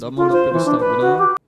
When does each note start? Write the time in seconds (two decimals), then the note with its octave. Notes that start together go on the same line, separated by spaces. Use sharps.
0.17 F4
0.32 C5
0.53 E3
0.65 D4
0.80 B4
1.02 F#4
1.19 G4